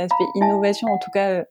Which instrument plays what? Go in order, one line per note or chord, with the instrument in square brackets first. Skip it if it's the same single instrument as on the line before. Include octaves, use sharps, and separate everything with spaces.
[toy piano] F5 A#5 B5
E4 E5 G#5 A5
F#5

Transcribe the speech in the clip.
aspect innovation en tout cas